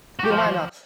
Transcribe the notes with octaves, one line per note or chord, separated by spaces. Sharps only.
F#4
G4
F3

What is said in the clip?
另外呢，